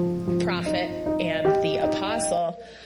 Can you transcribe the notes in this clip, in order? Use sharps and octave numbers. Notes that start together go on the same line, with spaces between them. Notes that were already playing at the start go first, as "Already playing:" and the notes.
Already playing: F3
F3
D#4
D#4
G4
D#4